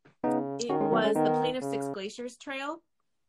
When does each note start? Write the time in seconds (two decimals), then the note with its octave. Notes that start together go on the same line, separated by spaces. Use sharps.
0.24 C#3 B3 D#4
0.70 D#3 C#4 F#4
0.81 G#3 C#4
0.92 F#3 B3
1.04 G#3 C#4
1.15 D#3 B3 D#4
1.61 C#3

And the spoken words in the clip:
it was the Plain of Six Glaciers Trail,